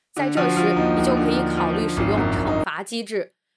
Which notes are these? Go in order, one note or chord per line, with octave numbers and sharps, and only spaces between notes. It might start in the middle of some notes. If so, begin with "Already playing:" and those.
D3
F3 F#4
F3 F4
D#2 D#4
D#2
D3
D3
F3
D3
G#1
F#2
G#1
D#4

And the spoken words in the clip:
在这时，你就可以考虑使用惩罚机制，